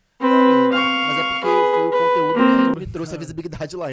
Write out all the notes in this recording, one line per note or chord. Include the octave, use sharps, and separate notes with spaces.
C4 B4
F5 C#6
G#4 B4
B4
A#3 C4